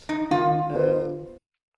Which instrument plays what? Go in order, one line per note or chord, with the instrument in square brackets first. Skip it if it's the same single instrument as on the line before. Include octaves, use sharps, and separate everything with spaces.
[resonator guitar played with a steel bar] D#4
[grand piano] D#3 [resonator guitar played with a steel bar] F4
[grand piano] B3 F4 C5